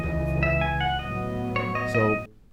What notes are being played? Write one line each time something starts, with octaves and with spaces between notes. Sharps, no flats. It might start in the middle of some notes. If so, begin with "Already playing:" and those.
Already playing: C#2 C#3 E3 D#5
E5
G#5
F#5
A2 F#3 B3 D#5
C#5
D#5
D#5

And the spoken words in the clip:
done before. So,